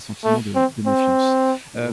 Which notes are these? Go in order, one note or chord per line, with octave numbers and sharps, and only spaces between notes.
A3
C4
C4